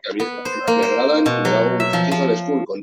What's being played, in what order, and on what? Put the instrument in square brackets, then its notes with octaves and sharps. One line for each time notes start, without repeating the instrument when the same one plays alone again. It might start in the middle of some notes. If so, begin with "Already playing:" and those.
[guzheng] B3
C5
A#3
C5
B2
F#3
E5
F3
F3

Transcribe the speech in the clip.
que a mí estas temas me agradan, y me da un hachís old school con